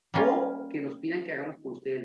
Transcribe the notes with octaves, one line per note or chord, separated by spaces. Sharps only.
G3 A#3 C#4 F4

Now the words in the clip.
o que nos pidan que hagamos por ustedes